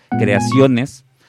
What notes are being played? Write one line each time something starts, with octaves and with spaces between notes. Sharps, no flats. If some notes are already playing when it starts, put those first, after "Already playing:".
A#2 G#3 B3 F#5
G#5
C#6